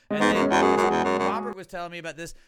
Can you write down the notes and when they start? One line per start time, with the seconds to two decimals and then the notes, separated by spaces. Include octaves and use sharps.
0.10 G#3
0.20 G#2 B3
0.30 G#3
0.34 F#2
0.41 C#4
0.50 E2 F#4
0.62 F#2 G#4
0.77 F#2
0.84 F#4
0.90 E2
1.04 F#2
1.18 F#2